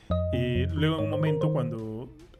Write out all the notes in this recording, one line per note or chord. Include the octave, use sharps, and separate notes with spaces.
F2 D#5
C3
F2
D#3
G#2 C#5
C5
D#3
A#4
D#3 C5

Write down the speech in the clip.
Eh, luego en un momento cuando